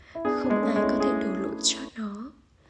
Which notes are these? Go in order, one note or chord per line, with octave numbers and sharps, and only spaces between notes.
E4
B3 D4 G#4
B3 D4
G#3
A3 C#4
G#3
C#4 E4
G#4